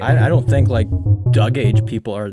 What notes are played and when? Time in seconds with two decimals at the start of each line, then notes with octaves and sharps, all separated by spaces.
0.08 B2
0.19 A2
0.34 B2
0.48 A2
0.57 F#2
0.63 G#2
0.77 F#2
0.92 F#2
1.06 G#2
1.26 B2
1.35 A2
1.64 B2
1.73 A2